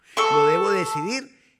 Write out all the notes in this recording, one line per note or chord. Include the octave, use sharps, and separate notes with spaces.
A4 C#6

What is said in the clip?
Lo debo decidir